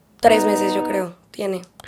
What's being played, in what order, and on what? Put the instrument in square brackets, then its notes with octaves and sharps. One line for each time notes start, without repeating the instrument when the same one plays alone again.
[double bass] B3 D#4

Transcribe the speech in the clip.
tres meses yo creo, tiene.